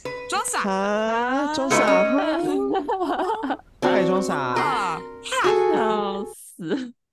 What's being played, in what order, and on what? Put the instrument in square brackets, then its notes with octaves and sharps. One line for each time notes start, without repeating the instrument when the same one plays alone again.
[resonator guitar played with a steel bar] B4
G#3 A3 B3 D#4 F#4 B4
C#4 D#5
[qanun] C4 D4 F#4
A#4 C6
F#4 G#4 A4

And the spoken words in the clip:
装傻啊，装傻，还装傻， 哈，笑死，